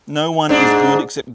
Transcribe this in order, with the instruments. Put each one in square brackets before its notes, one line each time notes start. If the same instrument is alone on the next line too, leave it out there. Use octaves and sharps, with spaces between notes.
[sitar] G#2 D4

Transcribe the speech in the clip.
No one is good except